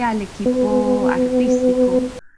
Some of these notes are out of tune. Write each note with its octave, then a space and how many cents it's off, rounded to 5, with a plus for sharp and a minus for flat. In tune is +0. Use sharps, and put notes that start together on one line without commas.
B3 +35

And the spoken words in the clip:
al equipo artístico,